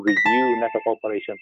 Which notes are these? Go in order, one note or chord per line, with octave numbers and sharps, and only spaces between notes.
A#6
B6
A5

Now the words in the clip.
review network operation